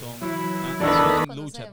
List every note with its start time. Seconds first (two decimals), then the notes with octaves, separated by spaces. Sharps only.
0.22 E3 F#3 E4
0.80 E2 D#3 E3 D4 A4 B4 D5 E6